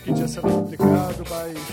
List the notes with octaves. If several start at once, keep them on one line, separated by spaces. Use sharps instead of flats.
C3 D#3 A#3
G#2 F3 A#3 D4 G4
G2 D3 G3